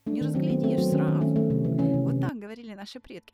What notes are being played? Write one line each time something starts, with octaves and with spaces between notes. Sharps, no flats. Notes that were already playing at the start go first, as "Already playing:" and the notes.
A3 D4
D#3
F#3 C4
A3 B3
A3 C4
F#3
D#3 C#4
D#3
A3 C#4
A3
C3
E3
E3 C#4
C3
C3